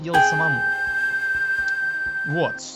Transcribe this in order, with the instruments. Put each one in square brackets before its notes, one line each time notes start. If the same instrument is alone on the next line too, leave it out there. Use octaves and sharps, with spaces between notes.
[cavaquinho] G#4 G5 [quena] G6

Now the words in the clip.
делать самому. Вот.